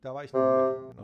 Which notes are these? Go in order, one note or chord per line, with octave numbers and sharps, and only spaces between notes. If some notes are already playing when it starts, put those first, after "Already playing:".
C3